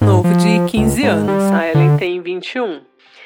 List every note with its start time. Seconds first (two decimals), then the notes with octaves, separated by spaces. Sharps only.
0.01 G#2
0.24 F3
0.77 C#2
1.03 G#2
1.28 G3
1.74 D3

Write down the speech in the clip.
novo de 15 anos. A Ellen tem 21.